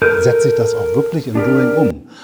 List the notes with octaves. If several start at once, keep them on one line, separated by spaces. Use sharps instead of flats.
A4 A#4 G6
D4 G4 A#4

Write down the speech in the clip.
setze ich das auch wirklich im Doing um.